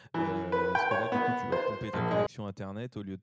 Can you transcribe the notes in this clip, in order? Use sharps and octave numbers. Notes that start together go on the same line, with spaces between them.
E3
B4
G5
C#5
B3
C5
A#1
G#3